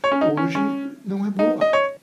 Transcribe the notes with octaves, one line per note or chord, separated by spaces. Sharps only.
C#5
C#4
D#4
C#4
C#4
D#4
D#5
C#5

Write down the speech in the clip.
hoje não é boa.